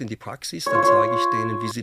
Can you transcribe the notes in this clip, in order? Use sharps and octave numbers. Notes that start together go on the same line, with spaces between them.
C#5
F4
C#5